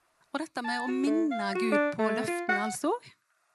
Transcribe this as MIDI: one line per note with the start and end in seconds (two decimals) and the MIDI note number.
0.64 0.84 81
0.88 1.05 66
1.07 1.23 57
1.31 1.50 77
1.55 1.68 66
1.72 1.89 62
1.99 2.26 57
2.27 2.44 65
2.49 2.73 78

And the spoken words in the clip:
Og dette med å minne Gud på løftene han så.